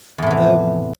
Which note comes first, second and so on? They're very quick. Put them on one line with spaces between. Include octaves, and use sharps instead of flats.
E2 A2 C3 E3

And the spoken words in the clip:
Ähm,